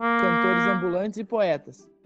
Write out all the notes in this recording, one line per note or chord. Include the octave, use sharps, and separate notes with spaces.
A#3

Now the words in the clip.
cantores ambulantes e poetas,